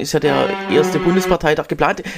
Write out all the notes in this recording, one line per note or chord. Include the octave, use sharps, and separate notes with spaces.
G3
F#3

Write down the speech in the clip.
ist ja der erste Bundesparteitag geplant.